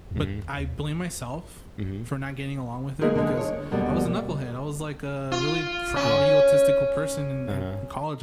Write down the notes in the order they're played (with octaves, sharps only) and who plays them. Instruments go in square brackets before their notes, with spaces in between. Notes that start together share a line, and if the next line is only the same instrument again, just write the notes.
[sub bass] D#2
[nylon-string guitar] G#3 A#3 B3 D#4 G#4 A#4
D3 G#3
C#5
D2 B2 G3 A#3
[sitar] F4
C#4